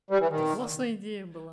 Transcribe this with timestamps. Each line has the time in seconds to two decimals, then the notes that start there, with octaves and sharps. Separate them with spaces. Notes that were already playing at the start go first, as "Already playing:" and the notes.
0.10 G3
0.20 E3
0.30 D#3